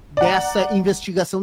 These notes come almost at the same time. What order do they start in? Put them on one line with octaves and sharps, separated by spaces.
D5 F#5 A#5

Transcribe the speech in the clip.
dessa investigação